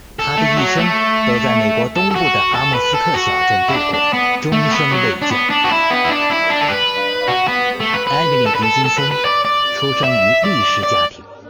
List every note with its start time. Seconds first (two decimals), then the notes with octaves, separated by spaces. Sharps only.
0.19 A4
0.38 A3
0.58 F#3
0.78 A3
1.96 A4
2.11 A4
2.15 F#4
2.55 A4
2.75 B4
2.94 A4
3.14 F#4
3.69 E4
3.74 D4
3.94 D4
4.13 B3
4.52 A3
4.71 B3
4.91 F#3
5.22 D4
5.31 B3
5.50 D4
5.64 F#4
5.71 E4
5.90 B3
6.05 E4
6.10 D4
6.30 E4
6.50 D4
6.61 A4
6.69 B4
7.28 F#4
7.48 B3
7.81 A3
7.94 B4
8.07 B4
8.46 A4
8.55 B4
8.63 A4
8.85 A4
8.99 B4
9.12 B4
9.25 D5
9.45 D5
10.04 E5
10.44 D5
10.83 D5